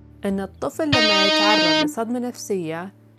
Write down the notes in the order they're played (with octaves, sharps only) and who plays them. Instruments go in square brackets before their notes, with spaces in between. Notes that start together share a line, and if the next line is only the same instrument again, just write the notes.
[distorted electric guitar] D#4 D#5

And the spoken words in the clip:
أن الطفل لما يتعرض لصدمة نفسية